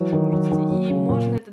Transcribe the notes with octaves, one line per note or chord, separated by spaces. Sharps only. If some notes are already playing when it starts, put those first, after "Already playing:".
Already playing: E3 F#3
D#3
F#3
D#3
F#3
C#3
A#2